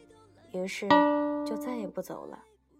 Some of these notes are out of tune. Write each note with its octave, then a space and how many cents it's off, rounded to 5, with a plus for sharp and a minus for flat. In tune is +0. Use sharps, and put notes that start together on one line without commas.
D4 +0 A#5 +45